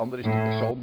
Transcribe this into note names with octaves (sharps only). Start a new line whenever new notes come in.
A2